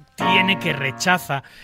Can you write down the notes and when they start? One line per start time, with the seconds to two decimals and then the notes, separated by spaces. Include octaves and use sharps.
0.20 A#2 C#3 A#5 C#6